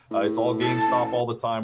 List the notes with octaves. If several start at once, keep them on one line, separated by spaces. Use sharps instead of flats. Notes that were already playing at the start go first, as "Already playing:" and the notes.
A2
A5
A1